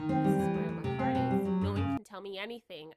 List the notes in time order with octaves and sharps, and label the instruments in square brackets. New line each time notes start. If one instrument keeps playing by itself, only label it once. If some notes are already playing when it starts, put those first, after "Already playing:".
Already playing: [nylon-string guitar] D#3
C4
G3
E3
D2
D2
C3
C4
B2
G3
F#3
G2
C#3